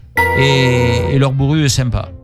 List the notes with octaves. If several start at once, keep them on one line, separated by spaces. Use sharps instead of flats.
F2 A#4 B4 A#5 B6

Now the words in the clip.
et, leur bourru est sympa.